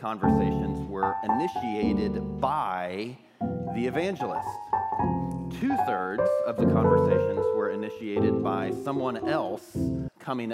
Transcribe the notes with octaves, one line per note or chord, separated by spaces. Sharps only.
D2 C#3 F#3 A3 G5 A5
G5 A5
G5 A5
F#5 G#5
D2 D3 G3 A#3
E2 B2 F#3 B3 F5 G5
F5 G5
F5 G5
F#5 G#5
A5
G#5 A#5
G5 A5
A5
C#2 C3 F3 G#5 A#5
G5
F#5 G#5
C5 D5
F#2 D3 F3 A#3 A#4 C5
A4 B4
A#4 C5
A4 B4
A2 E3 G#3 C4 G4 A4
F#4 G#4
F#4
F4 G4
F4 G4
E4 F#4
F4
D2 C3 F3 A3 C4 E4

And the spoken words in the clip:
conversations were initiated by the evangelist. Two thirds of the conversations were initiated by someone else coming